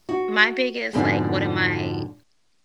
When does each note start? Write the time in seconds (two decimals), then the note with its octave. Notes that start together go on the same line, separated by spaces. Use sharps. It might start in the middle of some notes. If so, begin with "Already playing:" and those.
0.09 F#4
0.93 F2 G#2 B2 D3 D4 G#5